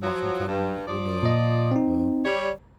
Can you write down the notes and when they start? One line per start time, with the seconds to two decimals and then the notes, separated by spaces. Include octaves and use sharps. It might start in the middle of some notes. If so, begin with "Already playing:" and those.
0.03 F3 F#3
0.48 G2
0.87 F3 D5
1.23 A#2 D#5
1.71 C4 D#4
2.25 G3 C#5 D5